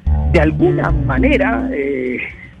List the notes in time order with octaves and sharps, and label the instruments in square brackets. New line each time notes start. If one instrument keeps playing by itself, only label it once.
[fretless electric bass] D2
D3
B1
C4